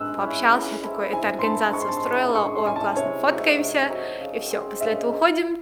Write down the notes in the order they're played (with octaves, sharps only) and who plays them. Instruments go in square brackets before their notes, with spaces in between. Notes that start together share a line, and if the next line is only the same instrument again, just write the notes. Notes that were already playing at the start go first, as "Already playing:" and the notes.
Already playing: [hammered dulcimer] G#3 [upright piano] E6 F#6
[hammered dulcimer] C#4 E4
E3
C4 E4 A4
[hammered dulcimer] E3 [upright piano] G#5
[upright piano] C6
[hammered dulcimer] C4 E4 A4 [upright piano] A5
[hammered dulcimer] G#3 [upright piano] C#6
[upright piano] C6
A5
C6
[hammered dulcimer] C#4 E4
[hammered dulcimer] G#3 [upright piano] C#6
[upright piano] C6
[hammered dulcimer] C#4 E4 [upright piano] G#5
[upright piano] A5
[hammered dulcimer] C3 [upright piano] C#5
[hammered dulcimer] F#3 A3 D#4
C3
F#3 A3 D#4
C#3
G#3 C4
[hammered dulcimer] C#3 [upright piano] E5